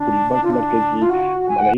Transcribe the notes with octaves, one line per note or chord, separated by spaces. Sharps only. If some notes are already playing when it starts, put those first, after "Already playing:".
Already playing: D4
F4
D4
F4
F#4
G#5
F#5